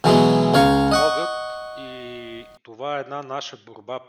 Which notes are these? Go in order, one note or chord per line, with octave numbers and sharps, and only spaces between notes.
B2 E3 F#3 G#3 B3
C#2 C#5 F5 A#5 C#6
D#5 F#5 C#6